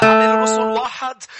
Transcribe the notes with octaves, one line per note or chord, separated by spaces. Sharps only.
A3